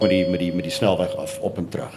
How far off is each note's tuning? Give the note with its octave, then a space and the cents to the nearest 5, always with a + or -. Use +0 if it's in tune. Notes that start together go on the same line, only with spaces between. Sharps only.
C#5 -30